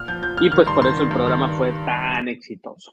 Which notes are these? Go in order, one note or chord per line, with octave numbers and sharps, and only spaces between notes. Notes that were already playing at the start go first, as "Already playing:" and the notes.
Already playing: A#2 F6
F3 G6
F3 G6
F3 F6
D#3 F6
G2 C6
D#3 C6
D#3
G2
D#3